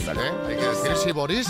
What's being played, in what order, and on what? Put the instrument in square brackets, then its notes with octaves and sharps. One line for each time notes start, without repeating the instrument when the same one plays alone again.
[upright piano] E3 [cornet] C5
[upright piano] D4
D4
[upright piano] G3 [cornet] D5
[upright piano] E3
G3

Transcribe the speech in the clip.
¿eh? Hay que decir, sí, Boris.